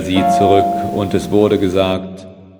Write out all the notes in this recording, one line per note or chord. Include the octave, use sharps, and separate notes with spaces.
G3 A3 E4 C#5 F5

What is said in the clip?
sie zurück, und es wurde gesagt,